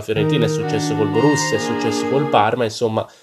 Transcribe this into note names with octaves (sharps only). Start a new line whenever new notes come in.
D#3 D#4 A#4
D4 F#4
C5 A#5
A#3 D4 G#4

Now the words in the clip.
Fiorentina, è successo col Borussia, è successo col Parma, insomma,